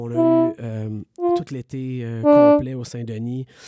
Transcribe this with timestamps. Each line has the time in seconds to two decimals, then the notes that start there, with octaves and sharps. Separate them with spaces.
0.16 E4
1.20 F4
2.24 D4